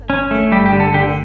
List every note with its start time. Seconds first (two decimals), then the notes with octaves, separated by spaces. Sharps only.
0.10 C#4
0.31 A3
0.52 G3 G4
0.66 G4
0.72 D3
0.80 A4
0.94 D3 G4